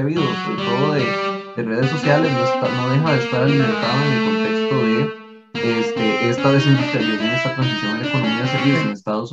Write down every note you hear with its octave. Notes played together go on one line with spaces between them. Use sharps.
F#3
G3
G3
B3
C4
C4
B3
A#3
A#3
A3
G#3
A3
A#3
C4
C#4
D#4
C#4
D4
D#4
E4
D#4
D4
C#4
C4
C#4
C4